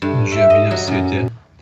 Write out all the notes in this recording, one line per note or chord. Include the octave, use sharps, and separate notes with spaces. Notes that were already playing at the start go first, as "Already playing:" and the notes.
G2
E5
D#5
F#3
F#2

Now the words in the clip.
žije v jiném světě.